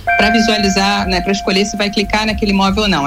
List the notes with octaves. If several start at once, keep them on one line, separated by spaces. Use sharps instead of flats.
F5 G6 D7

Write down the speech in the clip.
para visualizar, né, para escolher se vai clicar naquele imóvel ou não.